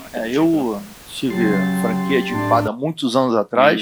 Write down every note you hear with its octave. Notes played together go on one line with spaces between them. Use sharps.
C#3 F#3 G4 A5 C6
A2 D4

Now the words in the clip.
É, dia, eu tive franquia de empada há muitos anos atrás.